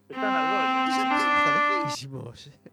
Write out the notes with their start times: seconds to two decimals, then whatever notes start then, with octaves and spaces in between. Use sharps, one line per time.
0.16 C4
1.11 D4